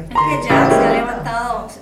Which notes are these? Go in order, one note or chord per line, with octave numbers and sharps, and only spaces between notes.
A#5 C6
A1 C#3 G4 E5
G#3 A#3 C#4 E4 G4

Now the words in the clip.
Es este, que ya se ha levantado.